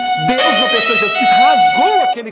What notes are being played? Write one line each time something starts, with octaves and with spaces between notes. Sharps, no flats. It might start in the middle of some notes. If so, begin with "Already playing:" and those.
Already playing: F#5
D#5
E5
F#5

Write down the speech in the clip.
Deus, na pessoa de Jesus Cristo, rasgou aquele,